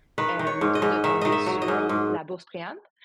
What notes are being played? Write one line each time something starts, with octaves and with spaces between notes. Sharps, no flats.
D#3 B4
D#3
C#5
G#2
D#5
G#2
D#3 E5
D#3 D#5
E5
F#3
D#5
G#2
G#2